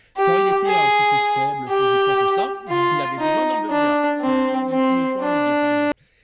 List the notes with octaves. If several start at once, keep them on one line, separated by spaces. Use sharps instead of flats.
G4
G#4
G4
F4
D#4
D4
C4
C4
D4